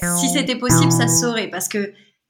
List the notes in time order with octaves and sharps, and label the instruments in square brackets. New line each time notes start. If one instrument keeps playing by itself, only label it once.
[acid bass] F3
[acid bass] B2 [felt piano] E3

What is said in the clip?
Si c'était possible, ça saurait parce que